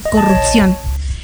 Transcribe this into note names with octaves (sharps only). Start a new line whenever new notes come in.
D#5
A5
C#5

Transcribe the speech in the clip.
corrupción.